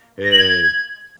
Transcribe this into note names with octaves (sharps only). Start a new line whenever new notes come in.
A#6
F#7
G#6